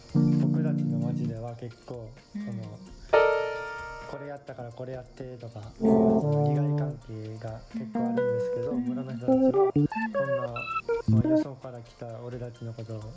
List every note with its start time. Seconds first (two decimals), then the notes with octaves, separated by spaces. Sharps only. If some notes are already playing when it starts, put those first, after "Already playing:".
0.15 D3 F3 A#3 D4
3.13 A4 A#4 D5 D#5
5.81 C#2 F#2 C3 A3
6.21 D3
7.95 A#3
8.18 B4
8.71 B3
9.28 C4
9.54 G4
9.76 D3
9.92 A5
10.15 C#5
10.56 E6
10.89 A#4
11.08 A2
11.24 D#4